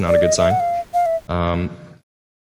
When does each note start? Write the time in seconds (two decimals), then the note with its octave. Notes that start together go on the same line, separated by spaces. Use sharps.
0.08 D5
0.23 D#5
0.38 E5
0.51 F#5
0.60 F5
0.94 F5
1.06 E5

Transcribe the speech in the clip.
not a good sign. Um,